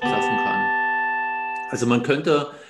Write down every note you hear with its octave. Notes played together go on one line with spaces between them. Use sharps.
B3 G4 A5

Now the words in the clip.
treffen kann. Also man könnte,